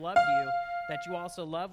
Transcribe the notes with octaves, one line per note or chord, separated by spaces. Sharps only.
F5